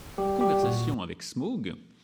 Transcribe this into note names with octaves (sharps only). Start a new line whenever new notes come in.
G3 G4
G3 G4
A#2 F#4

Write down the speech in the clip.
Conversation avec Smog